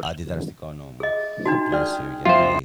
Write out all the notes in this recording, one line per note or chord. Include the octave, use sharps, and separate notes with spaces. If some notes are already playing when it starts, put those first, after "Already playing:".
G#4 D#5
D4 D#4 F#4
G#4 D5 G5 F6
F2 F4 C5 E5